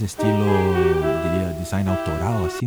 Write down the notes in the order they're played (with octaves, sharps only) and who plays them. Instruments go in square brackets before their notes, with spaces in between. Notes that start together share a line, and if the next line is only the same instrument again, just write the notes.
[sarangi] D#4 [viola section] G4
[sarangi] G#4
F#4
E4
[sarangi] E4 [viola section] G4
[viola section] F#4